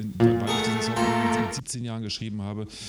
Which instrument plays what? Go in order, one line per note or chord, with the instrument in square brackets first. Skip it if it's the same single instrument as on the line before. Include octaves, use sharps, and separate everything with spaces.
[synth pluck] A#2
[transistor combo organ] A3 [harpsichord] G#4 A#4 F#5
[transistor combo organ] A3 A#3 [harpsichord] F4 A4 G5